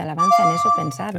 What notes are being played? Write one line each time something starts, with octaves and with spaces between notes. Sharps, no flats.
D6
F5
D6